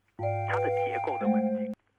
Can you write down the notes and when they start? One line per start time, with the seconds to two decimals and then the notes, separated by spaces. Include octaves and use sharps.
0.19 G#2 D5 F5 G5
0.51 B4
1.21 G#3 A3 C5